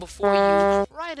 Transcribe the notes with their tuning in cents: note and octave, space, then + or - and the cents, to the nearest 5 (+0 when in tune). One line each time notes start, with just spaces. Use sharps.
G3 +25